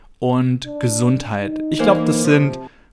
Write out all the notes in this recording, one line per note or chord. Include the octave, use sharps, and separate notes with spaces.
D4
D#4
E3 A#3 C5
C3 F3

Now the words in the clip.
und Gesundheit. Ich glaube, das sind